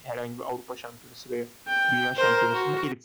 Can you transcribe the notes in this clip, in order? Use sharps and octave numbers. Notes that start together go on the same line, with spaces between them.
G5
A#4 C5
F#4